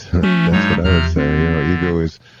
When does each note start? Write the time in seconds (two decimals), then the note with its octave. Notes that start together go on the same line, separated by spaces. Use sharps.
0.23 A3 C#4
0.52 G2 F#3 G#3 D#4 C#5
0.84 E2 C3 F3 A#5 F6
1.17 D3 C4